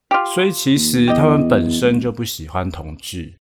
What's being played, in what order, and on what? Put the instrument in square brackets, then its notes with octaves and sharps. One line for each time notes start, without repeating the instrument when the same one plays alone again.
[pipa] F4 G4
[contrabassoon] D#2
[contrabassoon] E2 [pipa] G4 D#5
[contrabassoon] D1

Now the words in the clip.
所以其实他们本身就不喜欢同志。